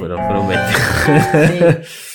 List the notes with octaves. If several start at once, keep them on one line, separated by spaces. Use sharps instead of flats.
F#2 A#2 C5 E5 G#5
C5 D5 G5 F#6 G6
F#4 G5 A5 D7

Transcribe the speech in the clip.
fueron, fueron 20. Sí.